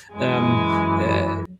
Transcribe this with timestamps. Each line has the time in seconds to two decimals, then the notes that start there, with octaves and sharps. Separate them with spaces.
0.13 F#2 E3 G#3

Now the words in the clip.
ähm, äh,